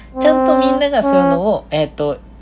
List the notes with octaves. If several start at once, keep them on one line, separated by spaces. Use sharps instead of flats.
C4
C#4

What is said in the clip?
ちゃんとみんながそういうのを、えっ、ー、と、